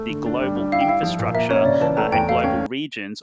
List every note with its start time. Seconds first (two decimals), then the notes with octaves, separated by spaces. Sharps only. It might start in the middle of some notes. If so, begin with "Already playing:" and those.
Already playing: A3
0.09 D3
0.26 D4
0.41 G3
0.56 G3
0.72 E4 F5
0.81 G5
0.88 E4 F5
1.03 F3
1.19 A#2
1.34 A#3 E5
1.50 C#4 C#5
1.65 C#3 D5
1.81 E3 A5
1.97 A3 A#5
2.12 E2 G5
2.29 A3 F5
2.44 C#4 G5